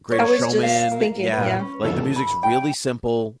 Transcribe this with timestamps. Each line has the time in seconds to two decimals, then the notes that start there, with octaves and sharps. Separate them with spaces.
0.12 C#5
0.63 F5
0.92 A#4
1.32 B4
1.59 C#4
1.85 A4
2.16 B5
2.43 G5